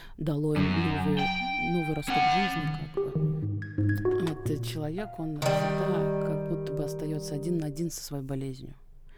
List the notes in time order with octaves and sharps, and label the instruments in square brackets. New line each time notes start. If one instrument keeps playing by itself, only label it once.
[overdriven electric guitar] F#2
G5
C#4 F#5
[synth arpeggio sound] D#3
G4
D#3
G#2
G#6
G#2
G#6
F#4
F#4
A#2
F5
[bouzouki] D#3 G3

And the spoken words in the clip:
дало им новый, новый росток жизни, как бы. Вот э, человек, он всегда как будто бы остается один на один со своей болезнью.